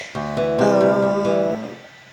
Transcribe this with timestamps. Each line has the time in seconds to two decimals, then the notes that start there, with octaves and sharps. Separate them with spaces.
0.15 D2
0.37 E3
0.59 C3
0.81 D2
1.02 D2
1.25 E3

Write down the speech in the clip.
Eh,